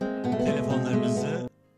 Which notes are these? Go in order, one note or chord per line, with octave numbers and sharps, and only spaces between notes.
G#3 C4
B2 B3
A3
B3
G#3 A3
B2 C4
G#3 A3
B2 B3